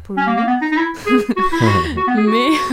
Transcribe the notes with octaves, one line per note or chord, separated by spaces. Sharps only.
C#4
A#3
A#3
B3
D#4
D#4
E4
G#4
F#4
E4
E4
F#4
F#4
B3
G#4
F#4